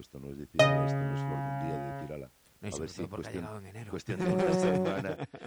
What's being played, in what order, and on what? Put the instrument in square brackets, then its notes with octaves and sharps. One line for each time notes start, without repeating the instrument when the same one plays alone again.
[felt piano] C#3 [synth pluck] D#5
[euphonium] F#3